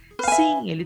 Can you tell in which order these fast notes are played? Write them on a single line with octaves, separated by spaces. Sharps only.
B4 F5 G#5 E5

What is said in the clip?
sim, ele